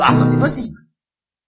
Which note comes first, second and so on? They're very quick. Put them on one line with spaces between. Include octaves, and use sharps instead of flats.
B2 D#3 A3